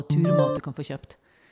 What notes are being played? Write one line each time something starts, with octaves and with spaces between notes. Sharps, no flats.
D3
D5
D3
C5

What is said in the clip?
turmat du kan få kjøpt.